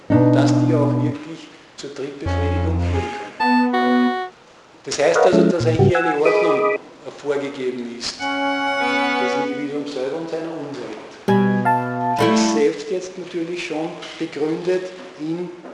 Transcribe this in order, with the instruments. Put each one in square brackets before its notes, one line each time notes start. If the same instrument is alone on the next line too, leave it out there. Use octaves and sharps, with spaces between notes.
[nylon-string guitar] B2 D4 D#4
[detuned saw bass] F2 [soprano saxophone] C#4
[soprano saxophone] G#4
[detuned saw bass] B3 [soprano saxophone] A5
[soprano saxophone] F#4
[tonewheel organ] A#4 B4 C#5 D#5 F5 F#5
F3 G#3 C#4 E4 A4
A#2
G#2 C#3 G3 F#4 G4
F#5 G#5 E6
G#4 D#5 B5 D6 D#6
[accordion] C#4 [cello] F#5
[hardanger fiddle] B3 B4
[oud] B2 [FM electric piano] G3 G#5 G#6
[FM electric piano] F5 A5
[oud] G3 A3 E4